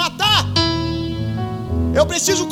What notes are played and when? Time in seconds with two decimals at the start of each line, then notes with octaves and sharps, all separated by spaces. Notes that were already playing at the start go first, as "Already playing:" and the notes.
0.22 G1
0.61 D#2 A#2
1.12 A2
1.67 E2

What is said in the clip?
matar. Eu preciso